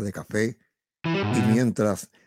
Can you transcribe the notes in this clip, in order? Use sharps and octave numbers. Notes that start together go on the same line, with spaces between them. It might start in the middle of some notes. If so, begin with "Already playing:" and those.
E3
G3
G#2
B2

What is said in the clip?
de café y mientras